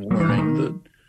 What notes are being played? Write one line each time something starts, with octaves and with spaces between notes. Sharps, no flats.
F#3
E3
A#2
D#3